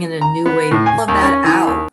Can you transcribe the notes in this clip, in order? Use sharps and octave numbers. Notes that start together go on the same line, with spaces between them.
A#5
B3
A2
G#5
D#2
C#4
E3
D#2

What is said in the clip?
in a new way of being. Love that out.